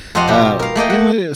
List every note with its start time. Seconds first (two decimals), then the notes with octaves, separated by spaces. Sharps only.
0.15 F2 F4 G4 C5 D#5 F#5
0.28 B2 G4
0.59 A#4 F5
0.75 A3 A#3 D#5 G5
0.90 F#5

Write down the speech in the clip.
uh, in a